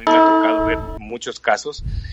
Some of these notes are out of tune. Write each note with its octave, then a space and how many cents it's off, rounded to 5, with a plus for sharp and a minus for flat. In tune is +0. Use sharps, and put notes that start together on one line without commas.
E4 -45 A4 +0